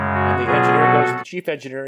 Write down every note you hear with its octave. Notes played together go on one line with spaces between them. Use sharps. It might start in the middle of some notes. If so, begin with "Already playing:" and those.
Already playing: F#2 C#3 G#3
F#4
B2 F#3 B3 F4 G#4
F#4 A4